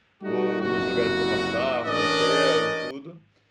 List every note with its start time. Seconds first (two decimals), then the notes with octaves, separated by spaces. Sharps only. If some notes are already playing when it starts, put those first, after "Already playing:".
0.22 G3 A3 D#4 F#4
0.60 F#1 C2 F2 F#4
1.86 A1 C#4 D4 A#4 D5 D#5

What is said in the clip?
ou nos lugares que eu passava, hotel e tudo.